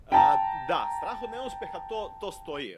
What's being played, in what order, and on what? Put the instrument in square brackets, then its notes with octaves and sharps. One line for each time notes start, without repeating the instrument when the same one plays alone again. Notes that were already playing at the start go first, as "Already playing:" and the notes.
[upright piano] G5 A5 A#5